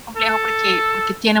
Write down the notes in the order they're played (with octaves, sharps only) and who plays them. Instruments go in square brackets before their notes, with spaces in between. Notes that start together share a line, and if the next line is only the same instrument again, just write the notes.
[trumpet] A4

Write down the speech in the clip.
complejo porque, porque tiene